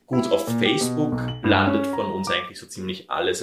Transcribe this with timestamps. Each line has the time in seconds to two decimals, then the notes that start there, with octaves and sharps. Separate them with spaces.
0.13 E4
0.47 A#2
0.65 G4
0.81 B2
1.12 B1
1.28 F#7
1.44 G2
1.67 C#4
1.93 A#5
2.27 D6